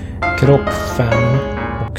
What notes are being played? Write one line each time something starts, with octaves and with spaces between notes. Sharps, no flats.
F3 F5
G#3
F2 D#5
F3
G#3 C#5
G#3
A#2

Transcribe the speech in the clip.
Kropp 5 och